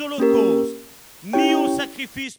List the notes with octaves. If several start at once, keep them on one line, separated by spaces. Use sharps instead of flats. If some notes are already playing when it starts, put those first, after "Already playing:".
A#3 C#4 G4 A#4
C#4 E4 G4 C#5 G5